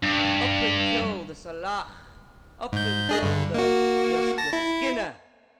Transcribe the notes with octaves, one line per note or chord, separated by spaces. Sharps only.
G2
G#2 G6
D4 G#4 D#5
G2 D3
A#3 F#4
A5 A#6
E4